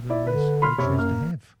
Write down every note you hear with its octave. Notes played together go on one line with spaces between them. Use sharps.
E4 D5
D3 B4
B5 C6 F6
F#2 C3 C#5 B5
A#3 F6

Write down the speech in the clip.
that they, they choose to have.